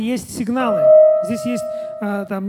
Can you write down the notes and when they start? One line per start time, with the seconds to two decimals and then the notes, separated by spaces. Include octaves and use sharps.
0.60 D#5 E5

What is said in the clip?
есть сигналы. Здесь есть, а, там,